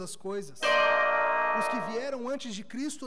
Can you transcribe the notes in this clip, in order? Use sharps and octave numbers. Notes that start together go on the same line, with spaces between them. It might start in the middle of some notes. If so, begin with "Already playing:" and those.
A#1 A3 A#3 C5 D5 D#5